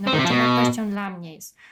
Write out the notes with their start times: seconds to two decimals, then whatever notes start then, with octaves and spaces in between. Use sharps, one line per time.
0.07 C4
0.13 D#3
0.19 C3
0.25 F3
0.30 B2